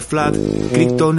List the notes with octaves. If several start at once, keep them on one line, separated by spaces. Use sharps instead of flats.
G#1
B2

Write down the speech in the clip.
Flood, Crichton